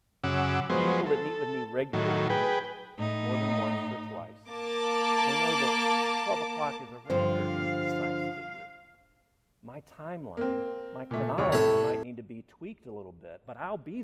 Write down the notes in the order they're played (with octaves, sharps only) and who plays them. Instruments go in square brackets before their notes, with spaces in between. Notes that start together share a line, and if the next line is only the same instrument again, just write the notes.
[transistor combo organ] F#2 C#3 F#5 D6 E6
F3 F#3 G#3 B3 C5
A4
A2 D#3 F#3
G#4 B4 G5
[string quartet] A2 D#4
[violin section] A#3 A5 D6
[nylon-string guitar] G2 D3 F3 [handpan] C5 [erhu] F5
[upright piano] A#3 C4
A#2 A3
F1 D#2 C#5
[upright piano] A2 C3 A3 [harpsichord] A4 C#5